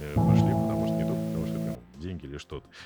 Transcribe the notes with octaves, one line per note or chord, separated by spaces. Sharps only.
A2 E3